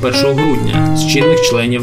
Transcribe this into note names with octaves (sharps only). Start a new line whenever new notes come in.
C#4
A4
D#3
B4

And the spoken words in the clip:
1 грудня з чинних членів